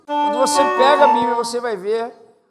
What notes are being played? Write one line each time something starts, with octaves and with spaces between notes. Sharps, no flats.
D4
D4
F#4
A#3
A#3 A5